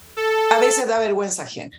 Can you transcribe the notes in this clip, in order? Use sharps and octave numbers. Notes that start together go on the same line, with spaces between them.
A4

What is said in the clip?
a veces da vergüenza ajena.